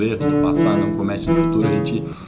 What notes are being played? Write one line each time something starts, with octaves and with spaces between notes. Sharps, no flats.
D3
E3
E3
C#3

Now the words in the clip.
erros do passado, não comete no futuro. A gente